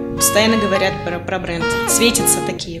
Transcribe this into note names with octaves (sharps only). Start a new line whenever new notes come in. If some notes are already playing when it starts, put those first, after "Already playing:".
Already playing: A#3 C#4 F4
C#5
C#5
G#4
A#3 A#4
C#4 F4
F4 G#4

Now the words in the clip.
постоянно говорят про, про бренд, светятся такие,